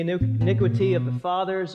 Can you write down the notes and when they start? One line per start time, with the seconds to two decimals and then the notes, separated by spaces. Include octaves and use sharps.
0.21 A2 C4
0.40 A2 B3
0.60 B2 A#3
0.80 B2